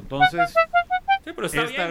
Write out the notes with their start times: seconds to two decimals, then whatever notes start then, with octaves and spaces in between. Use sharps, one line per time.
0.20 F#5
0.38 F5
0.56 E5
0.74 F5
0.90 F#5
1.08 G5